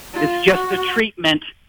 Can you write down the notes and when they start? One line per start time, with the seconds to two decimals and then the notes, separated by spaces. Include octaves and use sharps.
0.14 F4
0.48 F#4